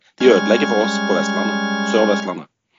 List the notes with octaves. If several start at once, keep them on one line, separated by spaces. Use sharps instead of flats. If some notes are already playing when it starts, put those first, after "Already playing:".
G3 G#3 C#4 F6 G#6